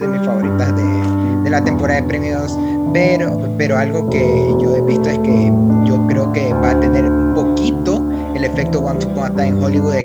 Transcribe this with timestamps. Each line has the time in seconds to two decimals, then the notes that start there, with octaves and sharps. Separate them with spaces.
0.01 G3
0.42 G2
0.83 D4
1.23 B2
1.64 E2
2.05 D3
2.46 D4
2.86 E3
3.27 A2
3.67 A3
4.08 E1
4.48 E2
4.88 A3
5.29 A2
5.70 D4
6.10 D3
6.51 D2
6.91 D3
7.32 D2
7.73 D3
8.13 D4
8.54 E3
8.95 G3
9.35 G2
9.76 D4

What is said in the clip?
de mis favoritas de, de, la temporada de premios, pero, pero algo que yo he visto es que yo creo que va a tener un poquito el efecto Once Upon a Time en Hollywood de